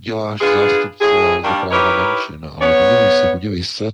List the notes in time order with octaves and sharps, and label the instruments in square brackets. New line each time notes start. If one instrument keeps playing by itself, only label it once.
[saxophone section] B3 D4 F4 G#4
A2 G#4
D#3 G3 A#3 D4
D#4 E4 G4 A#4 B4 C#5
[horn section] B3 C#5